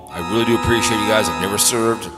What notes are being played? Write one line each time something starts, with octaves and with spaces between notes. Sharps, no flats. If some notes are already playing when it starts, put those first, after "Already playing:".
B3 B4 G#5 A#5 D#6 E6